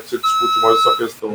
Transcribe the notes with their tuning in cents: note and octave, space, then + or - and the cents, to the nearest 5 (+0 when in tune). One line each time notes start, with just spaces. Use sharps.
E6 -30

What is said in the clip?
Que você discute mais essa questão.